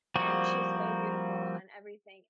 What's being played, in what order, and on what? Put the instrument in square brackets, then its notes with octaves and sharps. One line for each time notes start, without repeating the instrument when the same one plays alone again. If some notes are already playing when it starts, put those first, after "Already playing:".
[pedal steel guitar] F3 G3 A#3 C4 F#4